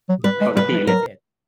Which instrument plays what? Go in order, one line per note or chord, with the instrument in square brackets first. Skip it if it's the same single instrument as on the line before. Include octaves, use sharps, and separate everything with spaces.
[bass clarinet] F#3
[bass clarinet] G3 [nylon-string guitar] B4
[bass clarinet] G#3
[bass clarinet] G3 [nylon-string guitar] B4
[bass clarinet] F3
[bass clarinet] F#3 [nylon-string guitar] A#4